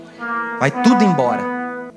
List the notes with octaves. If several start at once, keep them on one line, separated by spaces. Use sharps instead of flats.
A#3
B3
B3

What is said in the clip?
Vai tudo embora